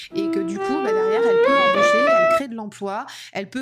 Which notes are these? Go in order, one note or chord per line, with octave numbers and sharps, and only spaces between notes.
E4
G4
A4
A#4
C#5
D5
E5